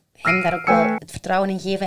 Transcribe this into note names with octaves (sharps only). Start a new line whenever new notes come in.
E6 F6 A#6 C7 D7 D#7
A3 B4 G5 G#5 E6 C#7